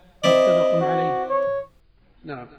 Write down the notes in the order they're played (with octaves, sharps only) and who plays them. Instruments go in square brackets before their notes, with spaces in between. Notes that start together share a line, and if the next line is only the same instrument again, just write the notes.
[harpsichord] C4 E4 D5 [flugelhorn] D#5
[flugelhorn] F#4
C#5